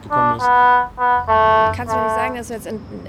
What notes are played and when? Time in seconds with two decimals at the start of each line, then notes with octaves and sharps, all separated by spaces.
0.11 D4
0.40 B3
0.99 B3
1.29 A3
1.88 A3